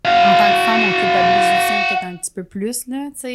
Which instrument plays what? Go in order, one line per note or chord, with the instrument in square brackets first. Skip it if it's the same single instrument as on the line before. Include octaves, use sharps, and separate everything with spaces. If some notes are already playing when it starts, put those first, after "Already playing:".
[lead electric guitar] F#4 F5